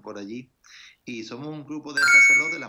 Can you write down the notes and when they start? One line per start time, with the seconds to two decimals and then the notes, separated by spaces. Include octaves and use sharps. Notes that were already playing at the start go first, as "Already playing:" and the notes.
1.97 G6
2.03 F6
2.08 C#7